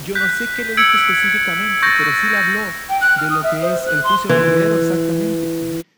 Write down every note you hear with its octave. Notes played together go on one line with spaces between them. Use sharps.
F#6 G6 B6
E6 G#6 C#7 D7 F#7
C#6 G6 A6 A#6
G5
F#6
F6
D#6
E5
C5
F#6
C6
E3